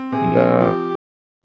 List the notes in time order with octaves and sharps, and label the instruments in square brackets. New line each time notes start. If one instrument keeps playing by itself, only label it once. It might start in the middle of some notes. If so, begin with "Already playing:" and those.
Already playing: [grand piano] C4
[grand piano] C3 [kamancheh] G#4
[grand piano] C4
[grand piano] F3 [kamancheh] G4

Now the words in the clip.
эта